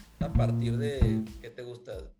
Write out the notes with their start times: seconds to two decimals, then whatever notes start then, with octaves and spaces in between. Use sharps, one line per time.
0.21 E3
0.35 A#2
1.01 A#2
1.07 A2